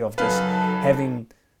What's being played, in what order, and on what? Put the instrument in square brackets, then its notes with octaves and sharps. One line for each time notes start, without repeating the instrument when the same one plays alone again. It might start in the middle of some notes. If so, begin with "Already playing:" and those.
[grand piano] F#2 C#3 F5 [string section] F#3 D#4 A4 [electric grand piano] B4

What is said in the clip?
of just having,